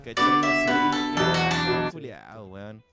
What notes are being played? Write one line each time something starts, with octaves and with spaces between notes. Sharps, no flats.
D3 B3 F#4 D5
E5
D3 B3 F#4 B4
A4
E2 B2 F#3 A4
F#4
D4
B2 F#3